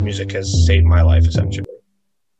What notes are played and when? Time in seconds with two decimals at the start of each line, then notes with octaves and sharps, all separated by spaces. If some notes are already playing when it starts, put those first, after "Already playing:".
Already playing: G2
0.54 E2
1.35 G2